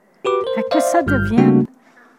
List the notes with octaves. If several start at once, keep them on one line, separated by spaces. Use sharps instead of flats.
F#4 G4 B4 D6
A#4 C5
C5 D5 E5 F5
G1 G2 G3 F6 G6
C#3 G3 A3 A#3 D4 F#4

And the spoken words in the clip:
Fait que ça devienne